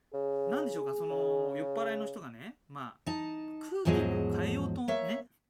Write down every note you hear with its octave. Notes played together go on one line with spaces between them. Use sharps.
C#3 G#4
C#3
D#4 A5
E2 G#2 F3 F#3 G#4 D#5
A#3 C#5 E5